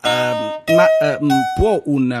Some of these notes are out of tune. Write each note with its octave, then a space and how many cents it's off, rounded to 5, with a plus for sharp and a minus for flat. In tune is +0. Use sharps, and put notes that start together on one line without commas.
D#4 -20
D#5 +35
F#5 +20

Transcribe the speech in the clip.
uh, ma uh, può un